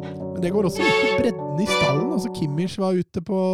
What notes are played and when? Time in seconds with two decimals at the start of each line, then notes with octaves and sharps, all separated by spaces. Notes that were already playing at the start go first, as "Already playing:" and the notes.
Already playing: F#2 D3
0.20 F#2
0.50 G3
0.79 F#3 A4 C#5
1.09 F#3
1.39 D4
1.67 F#3 B4 D5
1.97 F#3